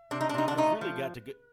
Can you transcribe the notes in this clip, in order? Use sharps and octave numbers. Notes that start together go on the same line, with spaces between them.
C3 D4
D#4
D4
C3 D#4
D4
A3 D#4
F3